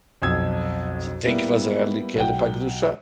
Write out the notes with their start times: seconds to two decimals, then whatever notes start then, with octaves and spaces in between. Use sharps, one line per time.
0.22 B1 F2 D#6 E6 G#6
1.26 G3 A#3 B3 E4
2.15 B1 F#5 G5